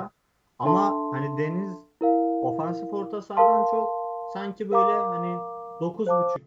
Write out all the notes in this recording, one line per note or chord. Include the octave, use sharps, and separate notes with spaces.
D4 A4 E5 A5 C6
E4 A#4 F5
A#4 F5 A5 C6
A#4 F5 A#5 D6
C5 F5 A5 D6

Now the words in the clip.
Evet. Ama hani Deniz ofansif orta sahadan çok sanki böyle hani 9.5